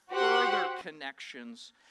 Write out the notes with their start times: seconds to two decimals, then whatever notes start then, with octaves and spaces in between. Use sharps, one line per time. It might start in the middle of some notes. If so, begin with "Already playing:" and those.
0.10 F#4 G4 C5 F#5